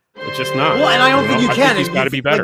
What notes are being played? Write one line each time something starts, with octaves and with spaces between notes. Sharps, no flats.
D3 F#3 G4 C5 C6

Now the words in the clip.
It's just not. Well, and I don't You think know, you I think can. he's gotta you- be better.